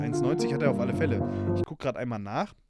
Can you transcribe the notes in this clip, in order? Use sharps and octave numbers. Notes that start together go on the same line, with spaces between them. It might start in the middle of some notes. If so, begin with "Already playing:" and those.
Already playing: D3
F4
A#3
G2
G1
G1
F3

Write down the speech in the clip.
1,90 hat er auf alle Fälle. Ich gucke gerade einmal nach.